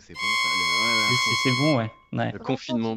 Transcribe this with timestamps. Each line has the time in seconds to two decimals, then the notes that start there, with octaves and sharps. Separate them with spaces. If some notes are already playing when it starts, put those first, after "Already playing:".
0.18 C6 C#6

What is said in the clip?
c'est bon, ça. Le, ouais, ouais, à C'est- bon, ouais. ouais. le confinement